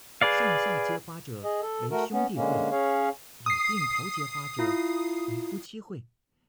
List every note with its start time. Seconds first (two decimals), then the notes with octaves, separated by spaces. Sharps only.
0.22 G#4 B4 D5 F5
1.44 G#4 D#5
1.62 A4
1.91 A3 F#4 A#4
2.12 B3 C#4
2.36 D3 G#3 A#3 C#4
2.72 C#4 G#4 C#5 F5
3.46 D#6 C7
4.59 E4 F4